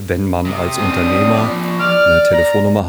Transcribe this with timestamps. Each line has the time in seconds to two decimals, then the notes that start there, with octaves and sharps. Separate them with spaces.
0.46 C3 D#6
0.79 C4 D4
1.34 F3 D5
1.80 D5 F6
2.34 A#5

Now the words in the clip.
wenn man als Unternehmer eine Telefonnummer